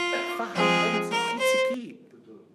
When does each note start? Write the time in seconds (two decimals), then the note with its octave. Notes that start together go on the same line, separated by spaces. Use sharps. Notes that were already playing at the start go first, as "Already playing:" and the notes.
Already playing: F4
0.54 F3 G#3 C4 G#4
1.11 A#4
1.38 C5